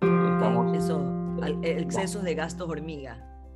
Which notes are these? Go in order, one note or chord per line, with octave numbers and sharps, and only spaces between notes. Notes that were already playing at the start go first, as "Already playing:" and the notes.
F3 G4